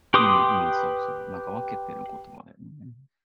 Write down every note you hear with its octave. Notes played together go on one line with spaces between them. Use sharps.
G4 B4 C6 D6 D#6